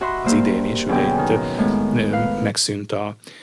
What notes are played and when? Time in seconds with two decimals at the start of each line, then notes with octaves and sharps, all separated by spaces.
0.01 F#4 D#5 E5 B5 C6 F#6
0.26 G2 A#3 C5 E6
0.89 F#2 B2 D3 B3 G#4 G5
1.18 D#3 D#4
1.58 A2 D#3 G#3 B3
2.12 B4 F5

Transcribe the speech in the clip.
az idén is, ugye itt megszűnt a,